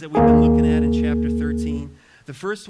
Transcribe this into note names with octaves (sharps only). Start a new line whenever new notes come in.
D#2 A#3 G#4